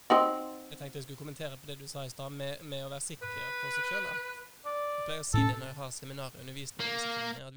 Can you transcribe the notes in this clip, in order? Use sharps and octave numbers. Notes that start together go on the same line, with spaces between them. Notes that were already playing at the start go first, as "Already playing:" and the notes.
C4 D#4 F#4
B4
D5
A2 C#4 A4
A#3